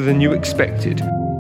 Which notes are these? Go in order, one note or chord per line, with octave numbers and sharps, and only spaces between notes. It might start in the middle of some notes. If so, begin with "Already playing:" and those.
F2 D#5
F2 D5
C#3 D#5
A2
A2
F3
F2 F5
C3 F5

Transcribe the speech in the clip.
than you expected.